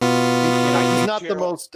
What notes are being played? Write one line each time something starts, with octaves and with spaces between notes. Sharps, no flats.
B2 B3 F4